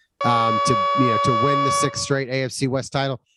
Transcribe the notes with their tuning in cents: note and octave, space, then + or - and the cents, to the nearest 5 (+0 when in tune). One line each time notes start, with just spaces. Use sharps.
C#5 +35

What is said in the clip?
um, to you know to win the sixth straight AFC West title.